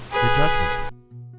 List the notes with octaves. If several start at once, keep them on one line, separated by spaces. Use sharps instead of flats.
G#4 B4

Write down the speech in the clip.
the judgment.